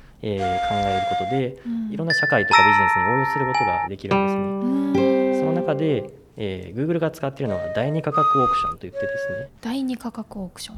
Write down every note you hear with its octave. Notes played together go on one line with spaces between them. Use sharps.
F5
A6
A5 A#5 E6 A#6 D7
G#5
G3
G4 C5
D#5
D#6
C#5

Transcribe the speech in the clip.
えー考えることで、うん。いろんな社会とかビジネスに応用することができるんですね。その中で、えー Google が使っているのが第二価格オークションといってですね、第二価格オークション？